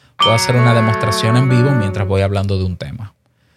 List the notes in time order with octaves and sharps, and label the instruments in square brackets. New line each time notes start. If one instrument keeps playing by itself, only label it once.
[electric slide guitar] F#3 [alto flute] A#5 [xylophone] D6 G7
[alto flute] A3
D4